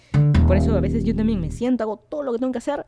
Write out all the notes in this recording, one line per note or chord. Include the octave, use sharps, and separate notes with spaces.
D3
D#1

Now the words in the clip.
por eso a veces yo también me siento, hago todo lo que tengo que hacer.